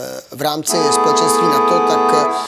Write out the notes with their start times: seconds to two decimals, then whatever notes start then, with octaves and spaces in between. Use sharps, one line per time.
0.69 A3 B3 E4 G#4